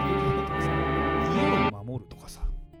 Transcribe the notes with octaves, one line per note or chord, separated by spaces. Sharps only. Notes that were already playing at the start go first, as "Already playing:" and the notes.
Already playing: C#2 C#3 G3 D4 G4
D2 C#3 E3 G4
E2 C#3 G3 D4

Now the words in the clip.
江戸時代とかさ家を守るとかさ